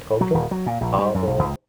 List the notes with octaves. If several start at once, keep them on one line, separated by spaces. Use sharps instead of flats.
F#3
D#1
F#3
A#2
A#1
G3
F#2
B1
C#2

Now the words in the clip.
Traumjob, aber